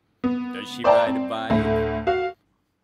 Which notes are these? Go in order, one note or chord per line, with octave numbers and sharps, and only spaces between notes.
B3
C5 D5 E5 G5 A5 A#5
C4
D2 A2 A3
F#4 F5